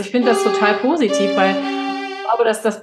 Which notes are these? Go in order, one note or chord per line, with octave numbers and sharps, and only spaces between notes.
G4 G#4
C#4 D5
G4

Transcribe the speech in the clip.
Ich finde das total positiv, weil ich glaube, dass das